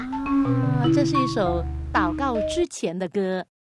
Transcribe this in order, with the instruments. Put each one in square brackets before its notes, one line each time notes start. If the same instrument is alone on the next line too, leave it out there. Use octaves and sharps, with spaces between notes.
[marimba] A5
C#4
B2
D3
E4
C#6
D2
D#4
D#5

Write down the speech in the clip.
啊，这是一首祷告之前的歌。